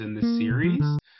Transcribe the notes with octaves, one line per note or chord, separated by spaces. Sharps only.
A#3
B2
F3
D3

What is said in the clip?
in this series,